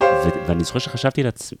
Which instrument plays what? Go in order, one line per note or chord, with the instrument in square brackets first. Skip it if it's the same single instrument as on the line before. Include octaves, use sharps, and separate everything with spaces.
[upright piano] G4 C5 C#5 F5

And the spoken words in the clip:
ו... ואני זוכר שחשבתי לעצ...